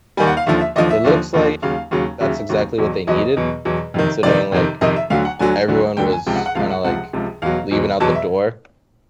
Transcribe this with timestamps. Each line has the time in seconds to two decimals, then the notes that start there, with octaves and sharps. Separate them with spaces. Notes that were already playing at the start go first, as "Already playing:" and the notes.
0.17 D#2 D#3 G3 G#5
0.27 F#5
0.37 F5
0.46 D#2 D3 F3 E5
0.61 E5
0.76 D#2 D3 F3 D#5
0.90 E5
1.04 D#2 D3 F3
1.34 D#2 D3 F3
1.62 D#2 C#3 F#3 F5
1.91 D#2 C#3 F#3
2.21 D#2 C#3 F#3 E5
2.49 D#2 C#3 F#3
2.78 E2 B2 F#3
3.07 E2 B2 F#3 D#5
3.37 E2 B2 F#3
3.65 E2 B2 F#3
3.94 F2 C3 D#3
4.23 F2 C3 D#3 D5
4.52 F2 C3 D#3
4.81 F2 C3 D#3 D#5
4.96 E5
5.10 D2 D3 F#3 F5
5.25 F#5
5.39 D2 D3 F#3 G#5
5.68 D2 D3 F#3
5.97 D2 D3 F#3 G5
6.12 G#5
6.26 C#2 C3 F3 G5
6.36 F#5
6.46 F#5
6.55 C#2 C3 F3 F5
6.70 F#5
6.85 C#2 C3 F3 F#5
7.13 C#2 C3 F3
7.42 E2 B2 F#3 F5
7.71 E2 B2 F#3
8.00 E2 B2 F#3 A5
8.15 E5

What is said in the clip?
it looks like that's exactly what they needed, considering like everyone was kind of like leaving out the door.